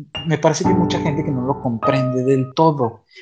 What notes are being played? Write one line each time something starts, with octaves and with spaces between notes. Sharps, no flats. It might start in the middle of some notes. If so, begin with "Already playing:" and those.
F7
B1 G2 A5
D#5 D#6